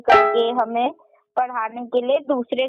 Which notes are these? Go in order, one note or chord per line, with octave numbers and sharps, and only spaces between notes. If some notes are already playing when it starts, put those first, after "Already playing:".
G#4 E5 G5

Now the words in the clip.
करके हमें पढ़ाने के लिए दूसरे